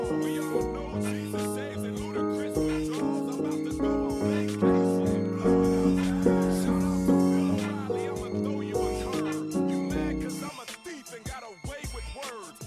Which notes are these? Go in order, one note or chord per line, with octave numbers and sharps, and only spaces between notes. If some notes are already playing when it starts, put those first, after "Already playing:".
Already playing: A#3 F#4 A#4
D#3
A#3 F#4 A#4
G#2
G#3 D#4
G#2
G#3 D#4
D#3
G#3 C#4
D#3
G#3 C#4
G#2
F#3 A#3 C#4
G#2
F#3 A#3 C#4
F#2
C#3 F#3 C#4 A#4
F#2
C#3 F#3 C#4 A#4
G#2
G#3 F#4 A#4
G#2
G#3 F#4 A#4
D#3
F#3 C#4
D#3